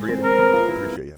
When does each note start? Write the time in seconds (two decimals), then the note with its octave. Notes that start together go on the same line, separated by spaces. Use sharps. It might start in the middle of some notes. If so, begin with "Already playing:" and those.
Already playing: G#3
0.09 C4
0.23 C4 A#4
0.38 B3
0.53 F4
0.68 E4